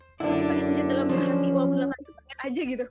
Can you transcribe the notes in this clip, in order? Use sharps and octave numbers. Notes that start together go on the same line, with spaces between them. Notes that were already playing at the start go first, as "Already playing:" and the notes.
F#2 D3 D4 E4
F3 F#3 C#4 C5